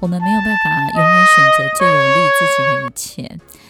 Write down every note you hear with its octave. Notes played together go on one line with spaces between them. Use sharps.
A5
D#5
C#5